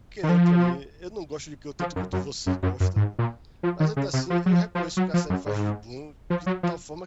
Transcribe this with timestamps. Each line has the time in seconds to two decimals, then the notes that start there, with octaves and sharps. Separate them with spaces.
0.23 D#3
0.29 F3
1.79 F3
1.96 F#2
2.13 F#2
2.46 F#2
2.63 F#2
2.80 F#2
2.96 G#2
3.19 A#2
3.63 F3
3.80 D#3
3.97 C#3
4.13 C3
4.30 F3
4.46 F#3
4.52 F3
4.75 F3
4.97 F#3
5.14 F3
5.30 F#2
5.46 G#2
6.30 F3
6.46 F#3
6.63 F3